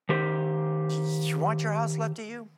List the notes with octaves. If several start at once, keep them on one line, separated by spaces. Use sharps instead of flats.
D#3 G4 C5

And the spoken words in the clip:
You want your house left to you?